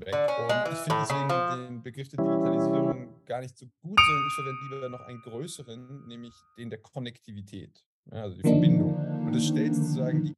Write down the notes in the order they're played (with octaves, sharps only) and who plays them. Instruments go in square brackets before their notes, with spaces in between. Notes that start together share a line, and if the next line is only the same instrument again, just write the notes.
[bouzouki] D3
C#4
G#3
E3
A2
C#3
F3
[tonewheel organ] E3 G3 C#4 E4
[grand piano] D#6 C#7 D7 F7
[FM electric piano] D3 D#3 F3 A#3 D4 D#4